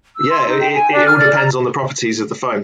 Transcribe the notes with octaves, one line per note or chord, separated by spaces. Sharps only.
E6
C6
D#4
G5
G#5
D4
F6
D5
A#5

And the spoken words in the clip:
Yeah, it, it all depends on the properties of the foam.